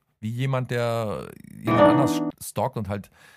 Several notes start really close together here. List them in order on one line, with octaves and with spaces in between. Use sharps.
E3 B3 D#4 D4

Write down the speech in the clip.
wie jemand, der jemand anders stalkt und halt